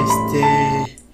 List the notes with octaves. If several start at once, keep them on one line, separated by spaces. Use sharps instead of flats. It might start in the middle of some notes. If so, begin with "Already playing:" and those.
Already playing: A1 A2 G3 C6 D6
B5
A5